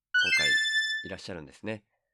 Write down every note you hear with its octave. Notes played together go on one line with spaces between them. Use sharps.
F#6
G6
E7
C7
A6